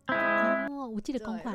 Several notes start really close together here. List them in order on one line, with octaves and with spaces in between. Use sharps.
C4 E4 G#3